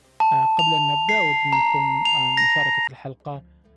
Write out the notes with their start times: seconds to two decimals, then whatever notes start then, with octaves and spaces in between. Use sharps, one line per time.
0.20 A5
0.59 F7
1.09 C7
1.53 A#5
2.05 F7
2.37 A#6